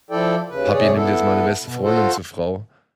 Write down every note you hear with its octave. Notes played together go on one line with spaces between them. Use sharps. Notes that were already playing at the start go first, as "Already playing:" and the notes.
F3 E4 A4 D5 G5
D#2 C#3 B4
F#2 C3 G#4 C#5 D5
B3 E4 A4
B2
F4 F#4 A4 C5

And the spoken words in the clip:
Papi nimmt jetzt meine beste Freundin zur Frau.